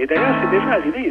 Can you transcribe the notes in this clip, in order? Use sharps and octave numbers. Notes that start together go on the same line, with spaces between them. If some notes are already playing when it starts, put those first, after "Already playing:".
D#3 E3 A3 C4 C#4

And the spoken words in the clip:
Et d'ailleurs, c'est déjà arrivé.